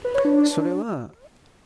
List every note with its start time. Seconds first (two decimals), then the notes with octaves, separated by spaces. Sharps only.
0.05 B4
0.15 C#5
0.25 D4